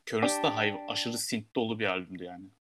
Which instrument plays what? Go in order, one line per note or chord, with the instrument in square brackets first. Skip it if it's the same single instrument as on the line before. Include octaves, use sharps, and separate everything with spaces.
[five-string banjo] D4 G4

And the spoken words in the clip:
Currents da hay- aşırı synth dolu bir albümdü yani.